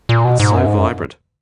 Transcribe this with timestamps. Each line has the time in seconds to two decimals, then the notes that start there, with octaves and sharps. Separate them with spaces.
0.09 A#2
0.24 B2
0.40 G#2
0.55 F#2
0.66 G#2
0.78 F#2